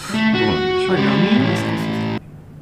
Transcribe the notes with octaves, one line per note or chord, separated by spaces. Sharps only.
A3
F#4
G#3 G4
A2 E3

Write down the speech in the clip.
どうなんでしょう。あれラミーですか素材？